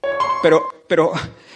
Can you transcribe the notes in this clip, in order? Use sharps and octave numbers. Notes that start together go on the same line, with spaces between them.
C#5
C#6
C6